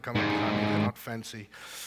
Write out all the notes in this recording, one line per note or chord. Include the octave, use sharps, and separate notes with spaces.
G#2 G3